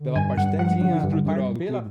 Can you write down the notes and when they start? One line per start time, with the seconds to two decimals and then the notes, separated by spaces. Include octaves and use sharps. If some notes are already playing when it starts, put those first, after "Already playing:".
Already playing: D3
0.16 G2 G#5
0.37 G2 F#5
0.59 F3 F#5
0.81 D3
1.03 G2
1.26 G2